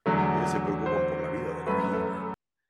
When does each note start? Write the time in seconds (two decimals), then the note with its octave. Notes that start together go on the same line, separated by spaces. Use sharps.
0.06 E2 D3 F#3 A3
0.86 C5
1.67 F#2 F#3 A3 B4
1.84 B4
1.93 A4